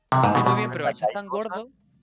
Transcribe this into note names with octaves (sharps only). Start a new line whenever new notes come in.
C3
G#2
B2
B2